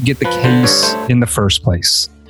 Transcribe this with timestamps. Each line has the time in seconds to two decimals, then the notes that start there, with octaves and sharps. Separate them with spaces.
0.24 F3 B4
0.44 D3 C5
0.63 G2 C#5
0.83 A3 C5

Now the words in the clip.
get the case in the first place.